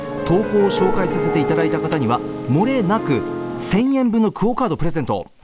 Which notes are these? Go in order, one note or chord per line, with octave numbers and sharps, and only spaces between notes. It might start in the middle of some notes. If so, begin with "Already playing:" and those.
Already playing: E1 D#2 D3 C#5
E1 C5
E1 B4
A#4
D#2
A4
D3 A#4
G#4
E1
F#4
D#3 G#4
F2
C3
F1
D#3
F2
C3 F4
F1
A#1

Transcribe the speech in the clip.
投稿を紹介させていただいた方には漏れなく 1000円分のクオカードプレゼント。